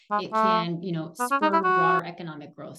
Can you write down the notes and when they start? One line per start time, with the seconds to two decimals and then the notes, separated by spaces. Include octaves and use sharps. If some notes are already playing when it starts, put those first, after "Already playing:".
0.11 G#3
0.33 A3
1.20 B3
1.31 C#4
1.42 D#4
1.53 E4
1.64 F#4